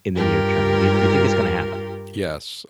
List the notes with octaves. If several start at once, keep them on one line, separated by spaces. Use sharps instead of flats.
G2 F4 G4 A#4